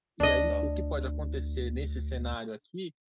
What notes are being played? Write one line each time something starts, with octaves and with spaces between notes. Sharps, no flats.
D2 D4 D#5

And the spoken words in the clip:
E aí, Total. o que pode acontecer nesse cenário aqui